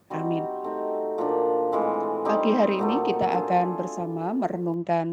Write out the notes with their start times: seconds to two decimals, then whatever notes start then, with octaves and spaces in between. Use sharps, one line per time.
0.10 G3 C4 D#4 F#4
0.64 A3 C4 D#4
1.18 A#2 F3 A#3 D4
1.72 A2 E3 G#3 C4
2.25 G3 C4 D#4 G4
2.79 A#2 F#3 A3
3.33 A3 D4 F4 G#4